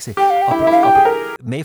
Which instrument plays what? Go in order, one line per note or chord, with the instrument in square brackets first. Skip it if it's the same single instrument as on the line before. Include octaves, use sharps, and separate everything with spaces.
[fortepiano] G4 [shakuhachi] G5
[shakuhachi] F5
G5
[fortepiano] E4
[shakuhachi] E5
[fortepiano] E4 [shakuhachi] F5
[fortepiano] G4 [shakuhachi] G5
[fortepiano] G#4
A#4